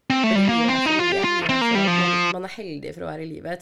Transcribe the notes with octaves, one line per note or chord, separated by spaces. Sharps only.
C4
A3
G3
A#3
C4
D#4
F4
G4
F4
C4
A#3
G3
F3